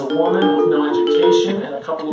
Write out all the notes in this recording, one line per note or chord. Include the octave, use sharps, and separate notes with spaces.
D4 A#4
F4 A4 B4
D4 A#4
F4 A4
D4
F4 A4
D4 A4
A#4
F4 A4 B4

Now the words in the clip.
a woman with no education and a couple